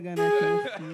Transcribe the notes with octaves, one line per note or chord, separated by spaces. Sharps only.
G#4